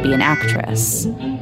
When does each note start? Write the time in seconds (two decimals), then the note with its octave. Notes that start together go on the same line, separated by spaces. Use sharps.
0.04 F#6
0.12 B6
0.20 C#7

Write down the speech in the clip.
be an actress.